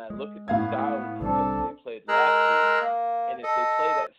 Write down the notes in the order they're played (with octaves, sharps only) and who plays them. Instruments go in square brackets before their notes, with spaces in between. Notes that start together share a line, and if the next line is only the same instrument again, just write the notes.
[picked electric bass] G#3
[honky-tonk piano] A2 F5 G#6 [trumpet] B3
[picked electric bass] C2 D3 G3 [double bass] C4 D4 [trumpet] A4
[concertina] G#3 G#4 A#4 A#5 E6 F#6
A#3
A4 D#5